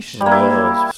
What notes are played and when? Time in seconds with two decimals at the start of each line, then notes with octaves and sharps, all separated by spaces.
0.21 G3
0.26 A#3
0.32 E4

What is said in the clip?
Ja, es